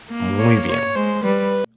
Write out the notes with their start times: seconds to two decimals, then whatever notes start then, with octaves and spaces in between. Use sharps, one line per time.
0.11 A#3
0.39 C#5
0.68 C#5
0.95 G#3 C5
1.24 G3 B4